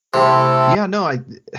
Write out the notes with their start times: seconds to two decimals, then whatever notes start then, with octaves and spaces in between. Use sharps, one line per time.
0.13 C3 A3 C4 E4 A4